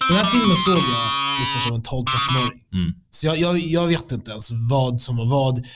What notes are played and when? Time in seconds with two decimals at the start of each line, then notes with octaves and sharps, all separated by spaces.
0.01 C4
0.12 G#3
0.23 G3
0.34 E3
0.44 C#3
0.55 C3
0.66 C#3
0.76 C#3
2.07 C3
2.17 C#3
2.29 E3
2.38 C#3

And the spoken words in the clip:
Den här filmen såg jag liksom som en 12-13-åring. Mm. Så jag, jag, jag vet inte ens vad som var vad.